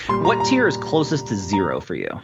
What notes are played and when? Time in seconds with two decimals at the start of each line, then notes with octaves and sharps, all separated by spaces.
0.08 A#2 G3 C6
0.25 A#5
0.40 A#5
1.53 A#5